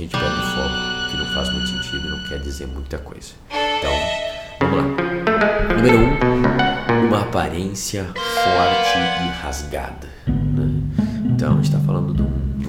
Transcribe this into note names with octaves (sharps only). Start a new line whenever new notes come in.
B1 F#3 G3 F#6
D4 A4
D#5 E5
C#3
F3
A3
G#3
F3
A4
B2
C#2
F#5
A#2
A#3 B4 C6
F5
B3
C5 D5 G#5
F#5
G#1 D2 B3
G#3 A3
B2 B3
D3 G3
C2 G#3